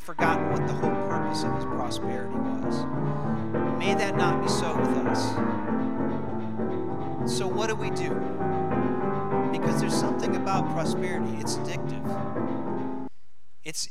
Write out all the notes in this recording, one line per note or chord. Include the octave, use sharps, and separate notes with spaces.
F#2 D#3 G3 B3 D4
D2 C#3 F#3
A#2 G3 B3 D4
A#1 G#2 D#3
C2 A#2 G3
A2 E3 A3 D4
A#2 G3 A#3
F2 C3 E3 A3 C#4
F2 D3 F3 A#3 D#4
D2 D3 F3 G#3
A2 E3 A3
F#2 D3 F3 A3 C4
A#2 G3 A#3 D#4 G4
D2 D3 G3 C4 F4
C2 C3 F3 G#3 B3
E2 B2 G#3 C4
A#1 A2 F3 A3 C4
A#1 G#2 F3 A#3
C3 E3 A3 C4
F#2 C#3 F3 A3 C#4
A2 F3 A3
A2 F#3 A3 C4 E4
G#1 F#2 C#3 E3 G#3
C#2 B2 F#3 A#3
C#2 C#3 F3 A#3
G#1 F#2 C#3 F#3
F#2 D#3 G3 C4
G#1 F#2 D#3 F#3
B2 G#3 C4 F4
G2 D3 G3
C3 D#3 G3 B3
D2 C3 E3 A3 C#4
B2 G#3 C4 E4
A#2 G3 C4 F4
D#2 D#3 G3 B3 D4
A#1 A#2 F#3 A3 C#4
A2 F3 A3
C#3 F3 A3 D4 F#4
D2 C3 F3
A1 G2 D3
A#2 F3 A3 C4 E4
C3 F3 G#3